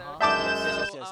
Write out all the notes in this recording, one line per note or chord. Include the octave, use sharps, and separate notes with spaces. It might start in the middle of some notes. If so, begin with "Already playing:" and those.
F#2 G#3 E5 A5 D6 G6 E7